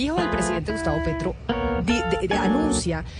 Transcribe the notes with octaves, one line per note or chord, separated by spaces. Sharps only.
F3 A3 F4 G#4 B4
E4
A#3 B3 A#4 C#5
A4 F5
F#3 A#3 D4 A4 G#5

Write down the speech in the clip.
hijo del presidente Gustavo Petro anuncia